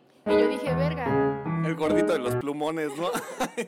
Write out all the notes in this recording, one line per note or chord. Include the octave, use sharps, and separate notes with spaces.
G#3 D#4 G#4 B4
E2
C#3 G#3
E3
G#3 D#4
B2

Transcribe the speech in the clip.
Y yo dije, verga. El gordito de los plumones, ¿no?